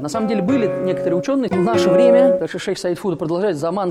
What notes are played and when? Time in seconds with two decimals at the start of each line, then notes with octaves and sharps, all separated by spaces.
0.14 C4
0.49 C#3 F#3
1.51 F4 B4
1.74 F#3 C#4 F#4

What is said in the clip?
На самом деле были некоторые ученые в наше время, дальше шейх Саид Фуда продолжает, заман